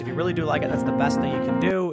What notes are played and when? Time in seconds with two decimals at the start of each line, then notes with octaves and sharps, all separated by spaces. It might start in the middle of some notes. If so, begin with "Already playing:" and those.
Already playing: A#2 F4
0.08 F3
0.23 A#1
0.40 A#1
0.55 F1 C4
0.70 F1 A#3
0.86 F1 C4
1.01 D#3 A#3
1.17 F3 C4
1.32 F3 C4
1.48 F3 A#3